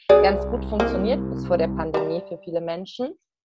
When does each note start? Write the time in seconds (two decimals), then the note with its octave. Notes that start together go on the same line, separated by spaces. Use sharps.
0.09 C2 F#3 G#4 D5
0.80 A#3
1.94 G3 A#5